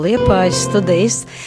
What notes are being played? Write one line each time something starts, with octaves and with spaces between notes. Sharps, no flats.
C3 F3 A#3 B4
C5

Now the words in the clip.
Liepājas studijas,